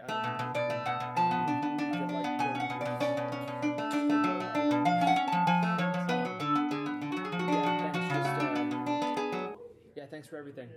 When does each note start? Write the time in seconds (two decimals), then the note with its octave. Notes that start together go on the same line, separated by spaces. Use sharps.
0.08 A3
0.24 B2
0.39 B2
0.54 B2 D5
0.70 A3
0.86 B2 F#5
1.00 B2
1.16 F3 A5
1.31 B3
1.48 D4
1.62 B3
1.78 D4
1.93 F3
2.09 D4
2.24 B3
2.39 B2 G#5
2.55 C#4
2.60 F#5
2.70 B2
2.81 B2 D5
3.00 C#4 D5
3.17 B2
3.32 C#4
3.48 B2
3.62 D4
3.78 A3
3.93 D4
4.09 A3
4.24 F#3
4.40 A3
4.55 D4
4.71 B2
4.85 F3 F5
5.01 C#4
5.07 F#5
5.16 C#4
5.28 F3 A5
5.47 F3 G#5
5.63 A3
5.78 F3 C#5
5.94 F3
6.09 B3 B4
6.25 F#3
6.40 D3 A4
6.55 B3
6.71 D3 G#4
6.86 B3
7.01 D3
7.12 F#3 F#4
7.25 G#4
7.32 F3
7.39 F#4
7.48 D4 G#4
7.63 F3 F#4
7.79 F3
7.94 F3 F#4
8.10 C#3 F4
8.25 A3 F#4
8.40 D4
8.55 B3
8.71 B2
8.86 D4
9.02 B3
9.17 B3 G#4
9.32 F#3